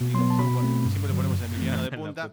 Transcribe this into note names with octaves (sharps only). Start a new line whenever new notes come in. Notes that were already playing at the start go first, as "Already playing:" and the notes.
Already playing: B2
F#3 B3 C6
A5
B2 B5
A3 C4
G2
D3 F#3
F#2
E3 A3 C4